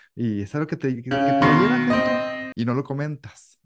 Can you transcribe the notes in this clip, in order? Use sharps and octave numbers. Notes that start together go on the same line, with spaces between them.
C#3
B2 D#3 C6 C#6
C4 D#5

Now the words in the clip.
Y es algo que te, que, te lo llevas dentro y no lo comentas.